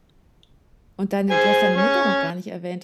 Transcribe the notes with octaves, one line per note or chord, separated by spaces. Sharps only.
G#4 C5 G#5
C#4 C#6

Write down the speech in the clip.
Und deine, du hast deine Mutter noch gar nicht erwähnt.